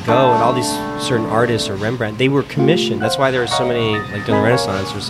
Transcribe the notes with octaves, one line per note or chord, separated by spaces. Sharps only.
D3 A3
A3 F4 G4
C5 F5 F#5 F#6
C#5 D#5 F5 F#5 A#5 C#6
D#6 A6 A#6
C4 A#4 D#5 G#5 B5
A#4 C#5 F5 G#5 C#6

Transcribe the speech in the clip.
Gogh and all these certain artists or Rembrandt, they were commissioned. That's why there were so many like during the Renaissance. There's